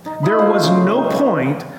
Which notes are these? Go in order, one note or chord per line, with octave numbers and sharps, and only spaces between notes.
D#4
E4 D#5 B5
A3 F4 C5
C#3 C6
D#4
B4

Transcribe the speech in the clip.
There was no point